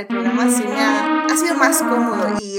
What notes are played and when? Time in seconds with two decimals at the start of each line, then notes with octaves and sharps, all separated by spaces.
0.10 A#3
0.25 B3
0.56 B3
0.71 C#4
0.87 D#4
1.50 C#4
1.60 E4
1.71 D#4
1.82 A#3
2.12 G#3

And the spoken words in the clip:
el programa sí me ha, ha sido más cómodo y